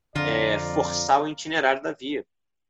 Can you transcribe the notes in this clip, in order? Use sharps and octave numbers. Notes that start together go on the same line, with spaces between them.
F2 D3 F4 A#4 D5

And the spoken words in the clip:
é, forçar o itinerário da via.